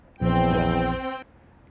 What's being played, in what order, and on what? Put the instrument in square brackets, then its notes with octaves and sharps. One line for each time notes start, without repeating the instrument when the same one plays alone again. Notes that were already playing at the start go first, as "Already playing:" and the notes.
[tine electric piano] A#1 [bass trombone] E2 [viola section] C4 G5